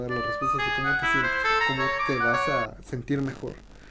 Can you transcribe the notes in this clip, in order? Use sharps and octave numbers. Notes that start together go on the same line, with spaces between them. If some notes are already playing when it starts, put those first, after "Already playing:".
D5
D#6
G#4
F#5
E4
C5
A4
A#5
C#5
D6
F#5
C#5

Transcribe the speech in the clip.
a dar las respuestas de cómo te sientes o cómo te vas a sentir mejor.